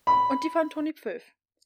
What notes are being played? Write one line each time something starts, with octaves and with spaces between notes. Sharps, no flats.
B5